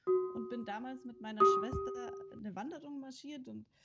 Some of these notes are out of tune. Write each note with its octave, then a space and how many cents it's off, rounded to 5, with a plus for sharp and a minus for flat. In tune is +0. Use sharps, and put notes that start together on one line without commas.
F#4 +0 D#6 +15
G4 +0 D#6 +10